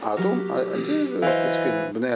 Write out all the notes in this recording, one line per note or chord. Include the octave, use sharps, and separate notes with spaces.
F#3 F#4 G4 A#4
E3 C5 D#5 F5